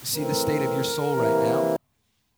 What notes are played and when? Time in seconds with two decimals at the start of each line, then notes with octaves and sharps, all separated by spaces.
0.17 E3 A3 C4 A#4
1.15 C3 E3 A#3